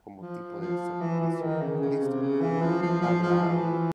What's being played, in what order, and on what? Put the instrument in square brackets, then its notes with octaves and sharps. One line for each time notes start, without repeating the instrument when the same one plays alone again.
[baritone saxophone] F3
F3
E3
E3
D#3
C#3
C#3
C3
C#3
E3
F3
F3
F3
F3
E3